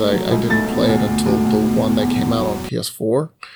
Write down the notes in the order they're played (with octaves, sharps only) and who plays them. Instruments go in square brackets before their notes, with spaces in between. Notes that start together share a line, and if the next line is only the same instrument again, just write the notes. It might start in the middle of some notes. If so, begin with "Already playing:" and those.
Already playing: [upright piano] A3
F#3
C#2
A3 A6
B2
D2
D2
D2
D2
B2
E2
E2
E2
F#3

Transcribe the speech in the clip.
I, I didn't play it until the one that came out on PS4.